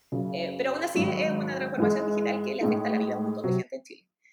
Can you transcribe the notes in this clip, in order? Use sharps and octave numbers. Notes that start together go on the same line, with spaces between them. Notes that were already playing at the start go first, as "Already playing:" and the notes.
F#1 F#2 C#3
G#1 G#2 F#3
G#2 E3 G#3
A2 G#3 D#4
C3 F#3